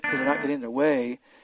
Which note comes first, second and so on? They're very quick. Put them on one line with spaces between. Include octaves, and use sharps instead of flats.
D4 B3 D#3 A3